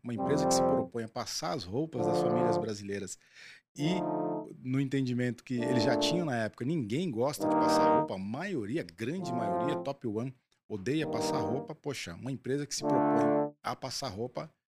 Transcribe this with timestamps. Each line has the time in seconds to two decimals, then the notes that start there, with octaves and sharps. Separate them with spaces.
0.16 F2 C3 G3 C4
1.96 D2 D3 F3
3.76 D3 F3 A3 D#4
5.58 A#2 A3 D4
7.38 G2 D#3 A#3 D#4
9.19 A2 F3 C4 F4
10.99 G2 D#3 A#3 D#4
12.79 D3 A3 D4 F4